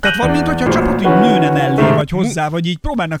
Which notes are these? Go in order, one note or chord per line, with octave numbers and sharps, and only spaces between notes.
F#6 G6 A#6 D#7 F7 F#7
E2 D5
A1 A#2 F#3 C5
D#3 E3 C#4 F#4 B4
G#2 C3 D#3 A3